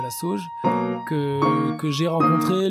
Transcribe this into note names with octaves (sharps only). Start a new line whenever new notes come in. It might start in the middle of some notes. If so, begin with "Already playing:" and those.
Already playing: A#5
B2 F#3 A#3 A#5
D#3 A#3 C#6
D#3 A#3 D#6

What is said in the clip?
la Sauge, que que j'ai rencontré.